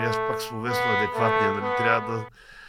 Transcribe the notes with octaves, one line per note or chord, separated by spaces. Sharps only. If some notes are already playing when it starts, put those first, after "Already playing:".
Already playing: A3
B3
A3
B3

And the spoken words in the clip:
И аз пак словесно адекватния, нали, трябва да